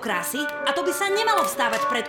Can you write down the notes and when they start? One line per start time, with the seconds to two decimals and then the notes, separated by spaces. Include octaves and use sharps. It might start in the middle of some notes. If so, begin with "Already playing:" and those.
0.11 D4
0.34 D4 F#6
0.59 C#5
0.82 D4 F6
1.05 D4
1.29 C#5 D6
1.53 C#5
1.76 D4 C#6